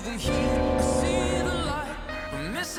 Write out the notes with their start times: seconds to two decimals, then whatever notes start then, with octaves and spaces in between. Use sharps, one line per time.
0.23 E1 D2 B2 D3 C5